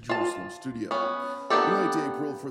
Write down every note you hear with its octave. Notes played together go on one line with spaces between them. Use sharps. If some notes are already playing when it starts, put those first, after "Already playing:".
F4 A5
B3 C#4
A#3 B3 D4 G4 A4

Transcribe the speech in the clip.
Jerusalem Studio. In late April, for